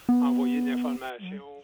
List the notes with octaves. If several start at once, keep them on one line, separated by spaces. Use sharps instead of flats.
B3